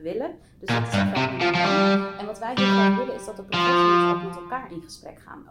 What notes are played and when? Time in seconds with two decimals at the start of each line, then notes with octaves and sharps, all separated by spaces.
0.69 A#2
0.93 G2
1.16 C3
1.41 F3
1.55 F3
1.64 G3
2.58 G3
3.53 F3